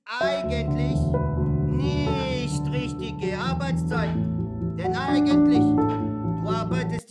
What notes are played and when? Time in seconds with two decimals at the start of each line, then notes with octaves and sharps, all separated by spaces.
0.21 F#3 E5
0.43 D2
0.68 D3
0.90 E1
1.13 E1 B4
1.37 D2
1.60 F#3
1.83 F#3
2.07 F#3 A4
2.30 D3
2.52 D3
2.76 D3
2.98 F#3
3.22 F#3
3.45 E2
3.69 E2
3.91 A1 A4
4.15 A2
4.38 A1
4.61 A1
4.84 F#3 F#4
5.07 F#3 D4
5.31 A1 D4
5.55 A2 F#4
5.77 A2 A4
6.01 A2
6.24 A1
6.47 F#3
6.71 A1